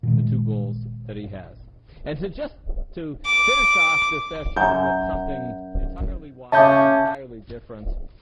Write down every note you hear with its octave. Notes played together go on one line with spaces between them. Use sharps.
A#2 D#3 G#3
D6
F#2 G6
C#3 C#4 E5 A5 D6 G6